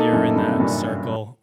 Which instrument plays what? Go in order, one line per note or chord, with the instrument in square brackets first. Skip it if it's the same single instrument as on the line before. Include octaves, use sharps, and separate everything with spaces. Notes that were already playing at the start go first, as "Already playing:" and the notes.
Already playing: [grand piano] A#3 D#4 A4 D#5
[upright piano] F#2 A2
G2
C3
G2 A#2